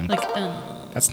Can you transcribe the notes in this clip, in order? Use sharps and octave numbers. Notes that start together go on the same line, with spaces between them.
F5
D5
G4
A#4
D#5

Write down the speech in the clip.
un- like uh, that's